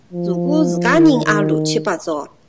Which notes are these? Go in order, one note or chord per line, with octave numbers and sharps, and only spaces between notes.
F3
D#3
D#3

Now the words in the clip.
如果自家人也乱七八糟，